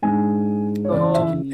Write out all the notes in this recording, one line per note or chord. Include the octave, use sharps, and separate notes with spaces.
G#2 G#3 D4 G#5
C#5
F#1 E2 C#3 E3 D5
E5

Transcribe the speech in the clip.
तो हाँ,